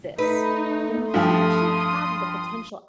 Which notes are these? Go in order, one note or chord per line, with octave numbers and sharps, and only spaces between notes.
A3 D#4 B4
G2 F3 G4 C6 D#6